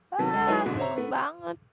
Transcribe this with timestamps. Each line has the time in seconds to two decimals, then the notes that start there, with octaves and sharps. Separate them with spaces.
0.18 C3 D#3 F#3 B3
0.33 D2 G#3
0.47 F#3 G#3 D#4 E4 B4 C#5
0.65 A1 G#2 B2 D3
0.77 C5 C#5 E5 A#5
0.96 A3 B3